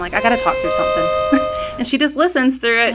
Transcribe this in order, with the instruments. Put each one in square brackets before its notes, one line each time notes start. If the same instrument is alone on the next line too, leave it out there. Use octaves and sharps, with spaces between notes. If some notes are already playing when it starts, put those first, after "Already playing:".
[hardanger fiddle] C5
[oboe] D#5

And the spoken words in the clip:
like I got to talk through something. and she just listens through it.